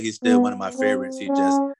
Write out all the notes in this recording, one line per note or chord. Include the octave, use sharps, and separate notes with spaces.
B3
C4
C#4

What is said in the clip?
he's still one of my favorites. He just,